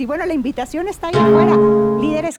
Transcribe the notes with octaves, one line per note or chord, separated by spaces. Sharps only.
C#3 G#3 A3